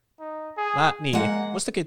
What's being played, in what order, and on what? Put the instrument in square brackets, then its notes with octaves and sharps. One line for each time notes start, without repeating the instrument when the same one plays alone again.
[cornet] D#4
G#4
[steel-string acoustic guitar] G#3 F#5 [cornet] A#3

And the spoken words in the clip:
Mä, niin, mustakin